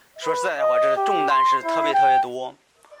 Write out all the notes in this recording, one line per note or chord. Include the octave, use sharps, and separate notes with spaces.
B4
D#5
G4
C6
E4
G5